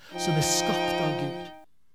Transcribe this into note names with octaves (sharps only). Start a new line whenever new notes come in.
F3 D#4 G5